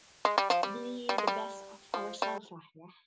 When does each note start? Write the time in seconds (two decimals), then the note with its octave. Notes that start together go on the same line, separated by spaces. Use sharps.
0.25 G#3
0.38 G3
0.50 F3
0.63 G3
1.09 G3
1.18 G#3
1.27 G3
1.94 F3
2.22 G3